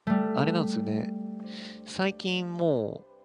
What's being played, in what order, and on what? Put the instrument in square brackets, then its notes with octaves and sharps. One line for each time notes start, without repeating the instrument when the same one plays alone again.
[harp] G3 A3